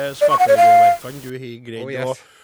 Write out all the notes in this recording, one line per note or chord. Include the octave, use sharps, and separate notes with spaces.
D5
C#6
F#5
C#5
F5